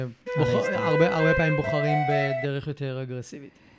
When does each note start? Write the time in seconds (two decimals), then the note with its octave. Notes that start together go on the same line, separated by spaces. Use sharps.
0.26 B4
0.62 C5
0.72 B4
1.11 B4
1.18 C5
1.64 E5
1.87 F#5
2.10 E5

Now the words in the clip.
בוח... הרבה, הרבה פעמים בוחרים בדרך יותר אגרסיבית.